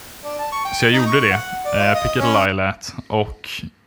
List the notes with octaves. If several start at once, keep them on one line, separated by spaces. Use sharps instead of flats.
D4
A5
C#6
G5
D#4
C#6
F#5
D5
F4
D#5
C#4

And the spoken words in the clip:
så jag gjorde det. Eh, jag pickade Lilat och